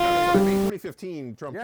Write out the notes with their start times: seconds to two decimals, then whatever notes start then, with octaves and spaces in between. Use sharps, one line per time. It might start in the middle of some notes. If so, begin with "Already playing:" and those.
Already playing: F4
0.34 G3